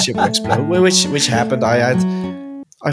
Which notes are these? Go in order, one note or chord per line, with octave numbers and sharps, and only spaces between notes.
A3
A2
F#3
D4
A3
A2
F#3
C#4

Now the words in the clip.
ship will explode, which which happened. I had I